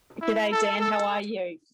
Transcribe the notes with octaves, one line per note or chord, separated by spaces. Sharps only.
E4
A4
A4